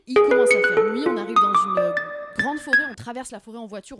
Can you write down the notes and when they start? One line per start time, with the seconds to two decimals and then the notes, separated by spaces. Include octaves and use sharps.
0.16 G#4
0.31 B4
0.51 C#7
0.64 F#6
0.77 A4
1.06 F4
1.36 D#6
1.55 D6
1.77 D5
1.97 A6
2.39 A6
2.73 G#6